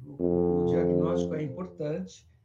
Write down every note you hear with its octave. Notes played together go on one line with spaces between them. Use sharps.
F2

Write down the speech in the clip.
o, o diagnóstico é importante,